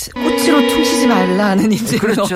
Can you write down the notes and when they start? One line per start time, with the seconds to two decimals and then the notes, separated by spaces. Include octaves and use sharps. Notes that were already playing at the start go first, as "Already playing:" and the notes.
0.16 B3 C#4 A#4